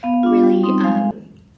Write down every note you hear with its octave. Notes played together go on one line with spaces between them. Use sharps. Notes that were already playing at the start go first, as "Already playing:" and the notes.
B3 F5
D4 F4
G3
C4 D#4
G#3 F5